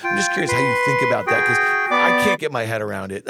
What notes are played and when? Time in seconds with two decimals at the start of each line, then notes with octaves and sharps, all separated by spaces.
0.04 F4 G5
0.48 B4 C6
1.27 F#4 G#4 G5
1.91 B3 D5 D6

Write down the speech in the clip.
I'm just curious how you think about that because I can't get my head around it.